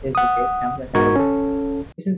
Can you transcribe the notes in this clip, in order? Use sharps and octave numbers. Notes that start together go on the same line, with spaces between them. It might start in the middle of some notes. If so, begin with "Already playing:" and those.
F#5 D#6
G#2 D#4 F#4 A#4 C#6 G#6
C#4 A4